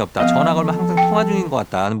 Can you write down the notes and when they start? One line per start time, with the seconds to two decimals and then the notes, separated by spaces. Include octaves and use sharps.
0.20 F2 D#3 B3 D#5 F5
0.63 A4
0.97 G5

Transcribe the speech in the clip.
없다. 전화 걸면 항상 통화 중인 것 같다 하는